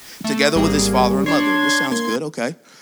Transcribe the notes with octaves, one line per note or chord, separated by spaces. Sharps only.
A3
G#1 G3 A#3 G#4
D4 C#5 C6 G#6
A#3 C6 G#6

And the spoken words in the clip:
together with his father and mother. This sounds good, okay.